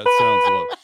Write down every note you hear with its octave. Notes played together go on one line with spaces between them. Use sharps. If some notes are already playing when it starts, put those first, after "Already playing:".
B4